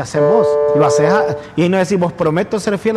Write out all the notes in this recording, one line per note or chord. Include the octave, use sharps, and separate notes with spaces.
D3